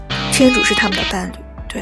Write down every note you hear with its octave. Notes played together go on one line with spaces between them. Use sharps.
C2
G#4
D#4 E4